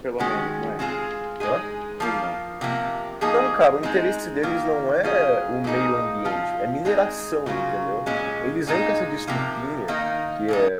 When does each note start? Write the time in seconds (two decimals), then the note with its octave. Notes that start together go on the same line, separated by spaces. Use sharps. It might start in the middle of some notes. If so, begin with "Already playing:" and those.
0.18 D#3 G#3 C#4 F#4
0.79 G#3 C4 F4 G#4
1.40 G#3 D#4 G#4
2.00 F3 A#3 F4
2.61 C3 F3 A#3
3.21 F3 A#3 D#4 G#4
3.83 G#3 C4 D#4
4.43 D#3 A#3 F4
5.03 F#3 C#4 F4 G#4
5.64 A#2 F3 A#3 D#4 G#4
6.25 F3 C4 F4
6.85 G#3 C4 D#4 G#4
7.46 C#3 F#3 A#3 F4
8.06 A#2 G#3 C#4
8.67 A#2 G#3 C4 D#4
9.27 C3 F3 A#3
9.88 D#3 A#3 D#4
10.48 A#2 G#3 D#4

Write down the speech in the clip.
pelo menos, não é? Hã? Ou não? Não, cara, o interesse deles não é o meio ambiente, é mineração, entendeu? Eles vêm com essa desculpinha que é